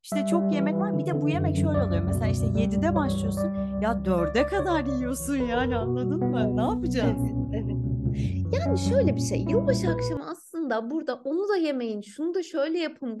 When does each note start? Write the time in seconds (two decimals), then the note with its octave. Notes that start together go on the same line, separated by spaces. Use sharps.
0.12 G3 E5
0.32 G3
0.53 E3
0.73 E3
0.93 D3
1.13 D3
1.34 F#2
1.54 F#2
1.74 C#2 D5
1.95 C#2
2.15 B2
2.35 C#2
2.55 G3
2.76 G2
2.96 E3 C#5
3.16 G3
3.37 G3 D5
3.57 C#2
3.77 C#2
3.98 C#2
4.18 C#2 D5
4.38 C#2 D5
4.59 C#3 C#5
4.79 C#2
5.00 E3
5.20 E3
5.40 G1 B4
5.54 A#4
5.60 F#2
5.81 B2 F#4
6.01 G3
6.21 B2 B3
6.42 C#2
6.62 B1
6.82 B1
7.03 A#2 C#4
7.24 A#2
7.44 C#2
7.64 B2
7.84 C#2
8.05 C#2
8.25 F#2
8.45 E3
8.65 F#2 C#4
8.86 G3
9.06 A#2
9.26 B1
9.47 G3 E4
9.67 A#2
9.87 A#1 B4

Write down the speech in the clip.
İşte çok yemek var. Bir de bu yemek şöyle oluyor. Mesela işte 7'de başlıyorsun. Ya 4'e kadar yiyorsun yani anladın mı? Evet. Ne yapacağız? Evet, evet. Yani şöyle bir şey, yılbaşı akşamı aslında burada onu da yemeyin, şunu da şöyle yapın,